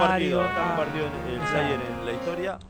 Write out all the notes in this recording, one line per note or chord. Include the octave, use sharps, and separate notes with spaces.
F3
F#3
G#3 F#4
A#3
G#3
C#3
D#3
F3
G#3 G#4
C4
A#3
A#3
C4
C4
C#4